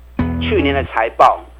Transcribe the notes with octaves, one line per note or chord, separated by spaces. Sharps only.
E2 B2 B3
C#4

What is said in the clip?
去年的财报，